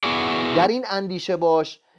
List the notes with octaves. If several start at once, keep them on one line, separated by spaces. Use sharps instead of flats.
B3 E4 F#4 G#4 D5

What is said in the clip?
در این اندیشه باش